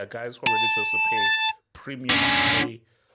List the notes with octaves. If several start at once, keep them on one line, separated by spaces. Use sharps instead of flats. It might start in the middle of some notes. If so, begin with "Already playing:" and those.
A5
D3 C#4